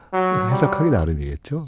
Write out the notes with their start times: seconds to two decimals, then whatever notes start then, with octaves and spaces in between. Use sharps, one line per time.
0.13 F#3
0.51 G3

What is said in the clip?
해석하기 나름이겠죠.